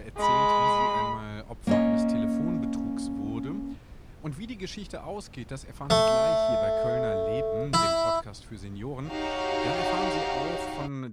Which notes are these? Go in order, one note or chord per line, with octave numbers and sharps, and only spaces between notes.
G#3 B5
A#3 C#4 D#5
A3
E4
D#4 F#4 G4 C#5 F5